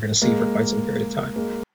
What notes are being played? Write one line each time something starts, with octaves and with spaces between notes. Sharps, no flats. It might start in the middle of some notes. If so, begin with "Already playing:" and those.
G#3 A#3
G#3 A#3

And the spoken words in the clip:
going to see for quite some period of time.